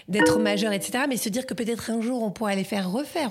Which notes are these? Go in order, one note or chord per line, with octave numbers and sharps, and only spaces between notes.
D#4 B4